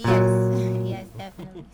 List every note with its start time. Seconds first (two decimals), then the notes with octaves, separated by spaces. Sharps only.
0.04 A#2 F#3